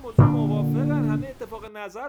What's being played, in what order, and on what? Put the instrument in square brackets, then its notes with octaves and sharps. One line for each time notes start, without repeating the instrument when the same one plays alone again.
[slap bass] A#2 D3 D4